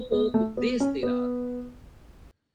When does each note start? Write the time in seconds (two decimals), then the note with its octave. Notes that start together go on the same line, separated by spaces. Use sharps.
0.12 B3
0.34 A3
0.57 B3
0.80 C#4
1.03 B3